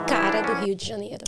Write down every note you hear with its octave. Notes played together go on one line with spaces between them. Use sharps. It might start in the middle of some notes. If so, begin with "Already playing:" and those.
Already playing: G#2 E3
E4
D4
C#4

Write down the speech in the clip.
cara do Rio de Janeiro.